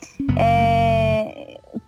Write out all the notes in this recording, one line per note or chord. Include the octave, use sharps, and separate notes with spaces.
C#4
F#1 F#2 C#3 B3
A3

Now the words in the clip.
É,